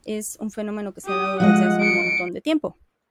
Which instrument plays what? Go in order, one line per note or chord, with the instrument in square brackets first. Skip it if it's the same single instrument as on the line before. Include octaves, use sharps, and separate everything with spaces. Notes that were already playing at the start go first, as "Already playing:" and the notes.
[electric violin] G4 D#6
[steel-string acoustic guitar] F3 G#3 D#5 [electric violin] F#5
[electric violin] C#7 D7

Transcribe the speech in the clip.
Es un fenómeno que se ha dado desde hace un montón de tiempo.